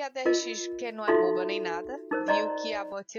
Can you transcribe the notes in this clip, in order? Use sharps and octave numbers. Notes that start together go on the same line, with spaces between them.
F4 A#4 D#5
D#4 F4 F#4 A4 E5 C6
D#4 A#4 C5
D5 D#5 A#5 C6